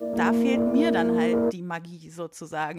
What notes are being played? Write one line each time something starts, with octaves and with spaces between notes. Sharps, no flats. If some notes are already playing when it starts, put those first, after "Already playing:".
Already playing: A#3 E4 A#4 D5
A#3
E4 A#4 D5
A#3
E4 A#4 D5